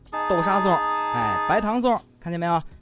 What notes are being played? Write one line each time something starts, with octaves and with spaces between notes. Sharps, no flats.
D#4 G#4 A5